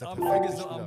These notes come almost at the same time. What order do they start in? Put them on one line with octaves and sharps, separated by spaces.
F4 A5 G5 D5 F#4